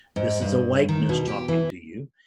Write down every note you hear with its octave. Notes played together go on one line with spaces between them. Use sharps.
G#2
G2
D#3
B2
G4
E3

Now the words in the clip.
This is awakeness talking to you.